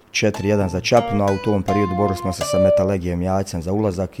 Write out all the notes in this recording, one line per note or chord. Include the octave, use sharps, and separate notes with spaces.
A5
A#3
B4
F4
D5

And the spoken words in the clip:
4-1 za Čapljinu, a u tom periodu borili smo se sa Metalegijom Jajcem za ulazak